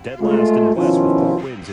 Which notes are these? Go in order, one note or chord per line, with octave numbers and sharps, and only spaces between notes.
G#3 A3 F4
B2 D#3 F3 C#4 E4 F4